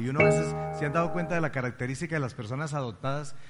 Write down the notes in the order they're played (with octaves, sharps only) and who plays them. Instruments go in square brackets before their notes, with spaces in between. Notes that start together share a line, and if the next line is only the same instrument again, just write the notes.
[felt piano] D#2 G#4 D#5 C#7 E7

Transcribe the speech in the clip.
Y uno a veces se han dado cuenta de la característica de las personas adoptadas,